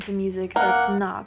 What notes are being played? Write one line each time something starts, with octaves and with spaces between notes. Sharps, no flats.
A#3 F#5